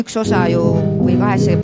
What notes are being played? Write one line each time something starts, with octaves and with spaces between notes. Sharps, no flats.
C2 B2 G#3
G#2 D#3 G3
B1 B2 B3
G2 D#3 G#3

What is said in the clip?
üks osa ju või kaheksakümmend